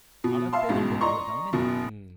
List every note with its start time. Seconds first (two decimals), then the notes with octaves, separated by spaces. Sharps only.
0.24 B2
0.53 E5 F5 A5 C6
0.69 A1 G#2 B2
1.01 D5 D#5 A#5 C6 C#6
1.53 F#1 B2